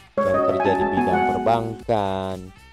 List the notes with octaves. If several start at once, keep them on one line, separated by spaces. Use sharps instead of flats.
G#3 C#5
C#4 F#4 D#5
G#3 E5
G#5
C#4 F#4 A5
G#3 A5
B3 F#4 G#5
G#3 F#5